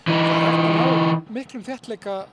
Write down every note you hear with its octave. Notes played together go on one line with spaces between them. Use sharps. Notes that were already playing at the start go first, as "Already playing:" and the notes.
E3 D#4